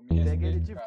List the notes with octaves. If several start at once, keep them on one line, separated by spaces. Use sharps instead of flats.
E2